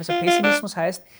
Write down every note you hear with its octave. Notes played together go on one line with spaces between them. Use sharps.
F4
F4
D4